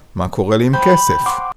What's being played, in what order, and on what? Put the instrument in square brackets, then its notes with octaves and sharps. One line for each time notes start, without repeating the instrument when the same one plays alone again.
[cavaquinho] C5 G5 B5
[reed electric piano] F#5 C6 D6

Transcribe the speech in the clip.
מה קורה לי עם כסף